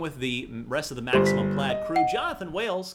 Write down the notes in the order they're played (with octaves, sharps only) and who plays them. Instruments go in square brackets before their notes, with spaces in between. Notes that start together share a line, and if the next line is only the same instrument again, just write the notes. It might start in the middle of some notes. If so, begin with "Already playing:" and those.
[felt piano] G1 C5 [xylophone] G4 C6
[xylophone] B6
[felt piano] D#5
[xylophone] F#5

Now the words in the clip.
with the rest of the Maximum Plaid crew Jonathan Wales,